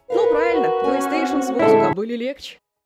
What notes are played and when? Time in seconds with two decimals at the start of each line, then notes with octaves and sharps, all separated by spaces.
0.10 C#4 A#4 B4 F5
0.51 F#4
0.84 C#4 G#5
1.15 C4
1.59 A2 D3 G#3 E4 A4 E5